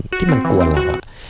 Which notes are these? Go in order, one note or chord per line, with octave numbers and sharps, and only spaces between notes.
F#4
C4
E3
C4
F#4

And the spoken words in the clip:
ที่มันกวนเราอะ